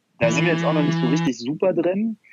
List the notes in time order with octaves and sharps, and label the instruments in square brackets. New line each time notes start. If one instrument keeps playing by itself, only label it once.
[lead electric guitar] E3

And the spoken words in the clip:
da sind wir jetzt auch noch nicht so richtig super drin.